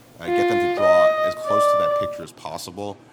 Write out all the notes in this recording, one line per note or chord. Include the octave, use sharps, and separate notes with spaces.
F4
D#5
D5